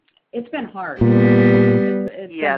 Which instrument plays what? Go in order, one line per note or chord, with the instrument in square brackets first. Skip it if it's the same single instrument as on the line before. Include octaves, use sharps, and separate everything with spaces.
[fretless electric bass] A#2 [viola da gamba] G3 B3